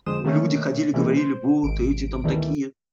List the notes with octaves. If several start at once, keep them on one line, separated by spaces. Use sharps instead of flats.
F2 D3 G#3 C5 D#6 E7
D#3 A3 A#3 C#4
C3 E3 F3 G3 G#3 A#3
C5
G#1 D7
D2 B2 D#3 E3 G3 A3